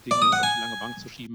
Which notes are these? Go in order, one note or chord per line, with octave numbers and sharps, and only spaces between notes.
D5
D#6
F#5
G#5